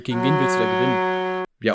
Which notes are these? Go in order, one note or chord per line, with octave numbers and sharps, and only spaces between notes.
F#3